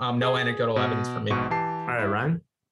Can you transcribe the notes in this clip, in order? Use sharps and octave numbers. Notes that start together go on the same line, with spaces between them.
G#4
B2
A#1 G#2 B2 C#6
E3 G4 A5 C7
E4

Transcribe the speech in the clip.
Um, no anecdotal evidence for me. All right, Ryan.